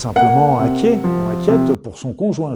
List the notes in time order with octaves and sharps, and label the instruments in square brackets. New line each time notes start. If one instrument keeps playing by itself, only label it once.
[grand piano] A#3 F#5
C3
F3
C3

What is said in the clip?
simplement inquiet ou inquiète pour son conjoint.